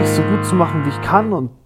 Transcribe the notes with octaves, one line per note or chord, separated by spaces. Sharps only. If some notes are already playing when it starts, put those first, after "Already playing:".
Already playing: G#2 D#3 A#3 F4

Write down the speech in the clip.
ich es so gut zu machen, wie ich kann. Und